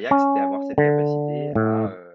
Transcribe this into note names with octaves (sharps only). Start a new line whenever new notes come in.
C#4
D3
A2